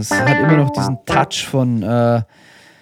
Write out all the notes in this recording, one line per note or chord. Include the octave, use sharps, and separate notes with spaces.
G2 D4
C4
D4
G3
E3
G2
E3 G3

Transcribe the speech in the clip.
Es hat immer noch diesen Touch von äh,